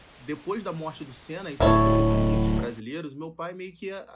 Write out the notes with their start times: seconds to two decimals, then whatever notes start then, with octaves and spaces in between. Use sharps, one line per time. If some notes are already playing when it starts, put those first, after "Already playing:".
1.60 D1 A2 E4 A4 C#5